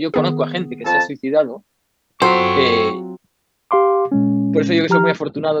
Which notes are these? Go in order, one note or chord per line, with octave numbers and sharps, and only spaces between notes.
D#3 B3 G#4
F2 A5
F#3 C4 F4 A4 C5 G5 C#6
G4 F5 C6 D6
A#2 G#3 C#4
F3 G4 A#5 F6